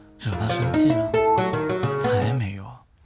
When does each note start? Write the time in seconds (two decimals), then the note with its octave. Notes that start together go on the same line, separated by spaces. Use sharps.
0.32 F2
0.50 F3
0.62 F2
0.74 D#4
0.90 E4
1.14 A4
1.38 F#3
1.53 D#3
1.69 F#3
1.83 C#3
2.04 B3
2.22 C#3